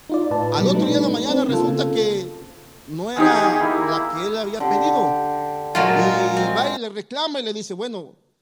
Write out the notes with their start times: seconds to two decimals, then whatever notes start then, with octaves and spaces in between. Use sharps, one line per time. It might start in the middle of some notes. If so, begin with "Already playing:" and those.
0.09 D#4 F4 D5
0.31 A2 B4 A5
0.58 B2 F#3 G3
0.74 A3 D4 D#4 B4
1.29 C4
1.49 C#3 A#3 F4 A4
3.17 E2 D#4 G4 G#4
3.58 A#3 E4
4.60 D3 G4
5.75 A#2 F#3 G#3 F4
6.37 C4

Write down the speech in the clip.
al otro día de la mañana resulta que no era la que él había pedido. Y va y le reclama y le dice, bueno,